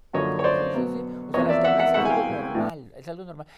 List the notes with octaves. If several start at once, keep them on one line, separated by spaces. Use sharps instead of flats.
F#2 D3 F3 A#3 C#5 D#5
C#5
C5 D5
B2 F#3 B3
E2 C3 F3 A#3 C#5 D#5
D5 E5
E5 F#5
E5 F#5
C2 B2 G#3 E5 F#5
G#5
F5 G5
A2 B3 D4